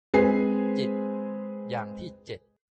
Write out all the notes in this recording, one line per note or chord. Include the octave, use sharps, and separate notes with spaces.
G#3 C4 G#4 B4 G#5 C7